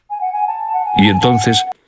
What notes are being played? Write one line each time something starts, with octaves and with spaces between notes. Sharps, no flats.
G#5
F#5
G#5
A5
F#5
G#5
A5
G#5
F#5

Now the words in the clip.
Y entonces